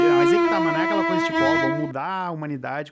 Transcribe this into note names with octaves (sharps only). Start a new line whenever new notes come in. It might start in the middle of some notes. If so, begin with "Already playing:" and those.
Already playing: F4
E4
E4